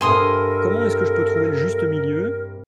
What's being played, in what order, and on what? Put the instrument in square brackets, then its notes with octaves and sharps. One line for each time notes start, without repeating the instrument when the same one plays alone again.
[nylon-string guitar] G2 C3 [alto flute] A4 [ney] A#4 [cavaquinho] G#5 C6 D#6